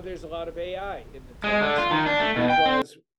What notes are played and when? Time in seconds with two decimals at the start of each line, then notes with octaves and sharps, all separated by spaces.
1.44 G#3
1.61 D3
1.78 F4
1.91 D#3
2.06 D4
2.20 A3
2.36 B2
2.50 G5
2.66 C4